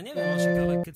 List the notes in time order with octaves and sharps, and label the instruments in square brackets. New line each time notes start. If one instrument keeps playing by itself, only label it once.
[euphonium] F3 [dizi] D5